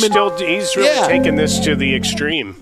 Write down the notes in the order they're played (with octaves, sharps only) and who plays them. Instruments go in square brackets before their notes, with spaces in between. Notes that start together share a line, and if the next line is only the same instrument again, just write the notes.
[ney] C5 [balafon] G#5 D6
[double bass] F#1 A3 [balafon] C4 C#5